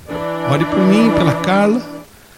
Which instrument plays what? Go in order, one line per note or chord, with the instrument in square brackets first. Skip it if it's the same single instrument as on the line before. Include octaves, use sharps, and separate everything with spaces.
[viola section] E3 D4 D5